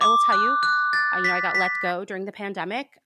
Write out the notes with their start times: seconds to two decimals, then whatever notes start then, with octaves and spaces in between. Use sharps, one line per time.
0.01 D6
0.32 F#6
0.63 F#6
0.93 A6
1.24 B6
1.55 B6